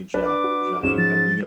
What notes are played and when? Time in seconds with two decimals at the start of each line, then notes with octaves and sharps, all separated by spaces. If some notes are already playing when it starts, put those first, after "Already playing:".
0.14 D4 B4 D5
0.26 D6
0.44 F#4
0.83 G#2 C#4 E7
0.98 F3 A6